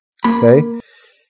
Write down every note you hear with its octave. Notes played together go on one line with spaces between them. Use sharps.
A#3 B5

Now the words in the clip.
Okay.